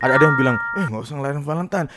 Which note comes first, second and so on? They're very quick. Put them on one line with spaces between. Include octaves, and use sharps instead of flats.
A#6 A#5 F6 A6 D6